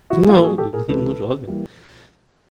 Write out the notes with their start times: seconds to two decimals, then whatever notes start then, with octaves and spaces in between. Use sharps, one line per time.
0.10 E4 F#4
0.23 G#4
0.29 A2 F4 G4
0.32 F3 A#3
0.39 A4
0.44 F#4 G#4
0.58 G4 A4
0.73 G#4 A#4
0.88 C#2 C3 E3 A4 B4
1.47 E3 G3 A#3